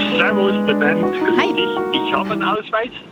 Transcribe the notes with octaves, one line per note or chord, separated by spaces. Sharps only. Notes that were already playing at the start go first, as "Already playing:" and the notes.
Already playing: G#3 D4
B3
G#3
G#3
D4
B3
F#4
D#4
A#3
A#4
F#4
D#4
G3
E3